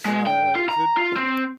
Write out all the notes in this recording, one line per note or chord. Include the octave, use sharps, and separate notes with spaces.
G#3
G5
F4
A#5
F4
C4